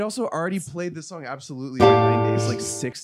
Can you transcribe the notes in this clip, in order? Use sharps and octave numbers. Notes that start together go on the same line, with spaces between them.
A2 G4 D5 F5 A5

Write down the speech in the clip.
also already played the song "Absolutely" by Nine Days like six